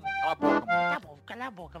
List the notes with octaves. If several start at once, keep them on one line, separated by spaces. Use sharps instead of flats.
G5
E3 G#3 D4
F3 F5